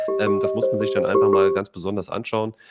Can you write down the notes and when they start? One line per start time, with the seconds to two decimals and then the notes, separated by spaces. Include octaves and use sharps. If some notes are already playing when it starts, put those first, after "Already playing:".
Already playing: D#5
0.08 G4
0.27 G4
0.44 D#5
0.62 C5
0.80 G4
0.97 C5
1.15 G4
1.33 G4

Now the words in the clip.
Ähm, das muss man sich dann einfach mal ganz besonders anschauen.